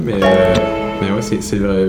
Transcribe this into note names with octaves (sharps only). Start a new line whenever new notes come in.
E3 G#3 A4 B4 C#5 E5 G#5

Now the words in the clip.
Mais, euh, mais ouais, c'est vrai.